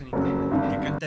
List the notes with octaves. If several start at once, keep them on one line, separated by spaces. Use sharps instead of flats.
F#1 F2 C#3 F#3
G#1 G2 D3